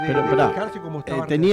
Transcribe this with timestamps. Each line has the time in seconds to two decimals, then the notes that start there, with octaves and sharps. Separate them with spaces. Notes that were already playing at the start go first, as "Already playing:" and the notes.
Already playing: G5
0.15 A4
0.28 G4
0.40 A4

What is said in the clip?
de- pero, de pará, fijarse cómo eh, estaba ¿Tenía